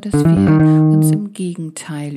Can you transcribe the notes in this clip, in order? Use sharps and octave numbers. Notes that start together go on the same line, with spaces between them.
D3
E3
G2
D#3
D#3